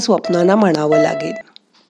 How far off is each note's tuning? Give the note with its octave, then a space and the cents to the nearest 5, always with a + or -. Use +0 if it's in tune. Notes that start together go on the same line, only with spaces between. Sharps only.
E5 -15
E5 -5